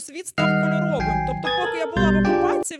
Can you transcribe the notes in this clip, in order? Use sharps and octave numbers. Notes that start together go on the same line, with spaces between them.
D#3 G3 D#5 F#5 F6 C7
A#1 D#3 F#3 G5 G#5 C7
B4 G#5 D#6 G#6 A6
A4 A#4
A#1 B2 G3 C6 G6 A6
D4 F4 G4 G#4 D5 G5